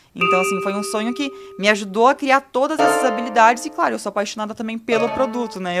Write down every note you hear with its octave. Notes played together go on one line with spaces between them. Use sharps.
G4 D#6 D7 E7 F7
D#4 A4 C5 D5 F5
C#5 D#5
A3